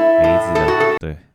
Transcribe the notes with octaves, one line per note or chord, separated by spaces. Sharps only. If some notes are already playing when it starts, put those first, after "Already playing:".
Already playing: A3 E4
A2
A3 A4
F#4
A4